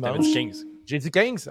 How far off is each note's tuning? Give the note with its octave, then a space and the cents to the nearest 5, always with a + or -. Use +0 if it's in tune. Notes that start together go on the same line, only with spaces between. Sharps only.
D#4 -10